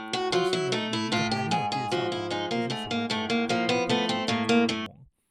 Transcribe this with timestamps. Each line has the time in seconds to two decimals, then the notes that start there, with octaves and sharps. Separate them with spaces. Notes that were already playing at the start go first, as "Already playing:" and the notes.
Already playing: A2
0.13 F#4
0.32 F#3 F4
0.53 E4
0.72 A3 D#4
0.93 E4
1.12 A2 F4
1.31 G4
1.51 G#2 G#4
1.72 G#4
1.91 F3 F#4
2.12 E4
2.30 G#3 D#4
2.51 A#3
2.70 G#2 A3
2.91 A#3
3.10 A2 A3
3.30 A#3
3.49 F3 A#3
3.69 B3
3.89 A3 B3
4.09 C4
4.28 A2 A#3
4.49 A#3
4.69 A2 A3